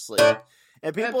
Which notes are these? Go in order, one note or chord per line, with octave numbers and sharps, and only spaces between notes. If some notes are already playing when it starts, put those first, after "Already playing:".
A2 D4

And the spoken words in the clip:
sleep. And But, people,